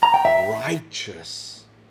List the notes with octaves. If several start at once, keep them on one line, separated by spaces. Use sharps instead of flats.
A#5
G5
E5